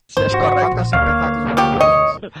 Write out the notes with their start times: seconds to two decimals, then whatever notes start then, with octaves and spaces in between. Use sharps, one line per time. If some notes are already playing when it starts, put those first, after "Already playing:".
0.17 G#1 F#3 C5
0.34 F#4
0.72 A#1
0.93 D2 A#3 C#5 F5
1.57 F3 F#3 G4
1.81 C#5 D#5